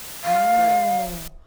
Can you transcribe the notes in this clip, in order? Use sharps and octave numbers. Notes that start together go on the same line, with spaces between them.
F5